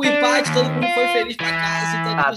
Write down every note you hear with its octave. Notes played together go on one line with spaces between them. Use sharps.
D4
D#2
F4
E3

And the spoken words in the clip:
o empate, todo mundo foi feliz pra casa e tá tudo Ah,